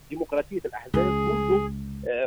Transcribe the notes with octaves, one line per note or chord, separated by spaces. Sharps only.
C#2 G#4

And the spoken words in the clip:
ديمقراطية الأحزاب منذ آه،